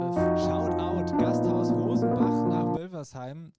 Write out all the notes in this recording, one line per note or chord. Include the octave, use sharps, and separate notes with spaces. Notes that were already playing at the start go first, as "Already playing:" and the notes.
Already playing: F3
F2 D#4 F#4
F2
F3
F3
D4
A#2 B3 D#4
F3
A#2
A#2
A#3
B3
A#2 A#3 D4
F3